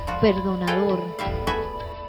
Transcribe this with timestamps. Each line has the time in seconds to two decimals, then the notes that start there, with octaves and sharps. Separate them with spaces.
0.07 F3 F4 F#4
0.67 G#4 A4 B4 D#5 F5 G5
1.19 A2 G3 E5 F5
1.47 A3 F#4 G#4 B4 E5 G#5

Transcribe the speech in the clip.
perdonador